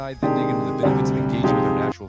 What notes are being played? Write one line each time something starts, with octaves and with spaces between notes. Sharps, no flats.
C3 D#3 G#3 D4 G4
D2 C3 G3
C3 F3 G#3 D#4 G4